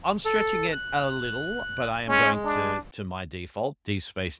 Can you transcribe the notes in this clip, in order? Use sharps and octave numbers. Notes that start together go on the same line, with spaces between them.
A4
F#6
G#3 C#4
D4